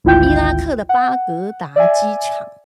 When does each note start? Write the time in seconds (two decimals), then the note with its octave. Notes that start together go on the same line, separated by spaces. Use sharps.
0.04 G#1 D2 E4 F4 G5 G6
0.89 F#5
1.76 D5 E5 G#5